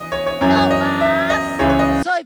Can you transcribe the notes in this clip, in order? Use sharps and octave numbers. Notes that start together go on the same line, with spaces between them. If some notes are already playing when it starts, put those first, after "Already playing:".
Already playing: E3 D#5
C#5
C#5
F#2 E3 C#5
C#5
D#5
E5
D#5
C#2 C#3 E3 C#5
C#5
D#5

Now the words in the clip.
No más soy